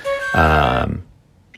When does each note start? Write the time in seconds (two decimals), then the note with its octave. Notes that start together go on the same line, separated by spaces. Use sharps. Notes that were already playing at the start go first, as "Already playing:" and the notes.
0.05 C#5
0.20 G6
0.44 F5
0.63 D5